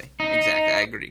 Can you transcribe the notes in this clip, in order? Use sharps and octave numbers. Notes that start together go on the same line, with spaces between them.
D#4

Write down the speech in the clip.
You, yeah. Exactly. I agree.